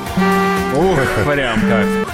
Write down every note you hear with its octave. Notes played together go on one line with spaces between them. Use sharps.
F#3 G4
F#4
A3
G3 A4